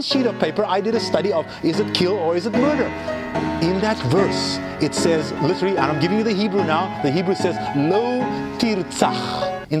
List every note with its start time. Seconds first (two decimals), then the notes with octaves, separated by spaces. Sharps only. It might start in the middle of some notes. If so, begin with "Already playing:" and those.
0.11 B2 G#3 C#5
0.92 G#2 F#3 A3
1.73 G#2 D#3 G#3
2.53 E2 D#3 A3 B4
2.81 B4
3.07 D#5
3.35 E2 D#3 A3
4.16 F#2 C#3 F#3 A3
4.97 F#2 E3 G#3
5.37 A5
5.77 F#2 C#3 E3 G#5
6.58 A2 G#3 G#5
6.99 F#5
7.39 A2 G#3 A5
7.56 F#5
7.66 G#5
7.93 G#5
8.20 E2 C#3 G#3
9.01 B2 G#3 F#5
9.41 C#5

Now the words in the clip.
sheet of paper, I did a study of is it kill or is it murder? In that verse, it says literally, and I'm giving you the Hebrew now. The Hebrew says lo tirtzach. In